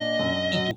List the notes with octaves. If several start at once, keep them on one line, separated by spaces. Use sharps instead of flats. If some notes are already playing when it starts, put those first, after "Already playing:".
Already playing: A#2 D4 D#5
F#2
F#3